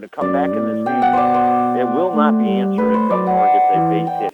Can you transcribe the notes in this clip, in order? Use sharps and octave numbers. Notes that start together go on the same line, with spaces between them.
F#2 D5
A2
B2 G5
F#5
C5 D5
C5
A3
G3
A3 B4
C5
F#3 D5
F#5
E3
G5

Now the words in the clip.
to come back in this game, it will not be answered if Gouverneur gets a base hit